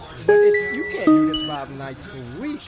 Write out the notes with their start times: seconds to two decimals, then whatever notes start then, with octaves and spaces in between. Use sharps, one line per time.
0.29 G#4
0.54 B6
1.07 D#4
1.34 F#7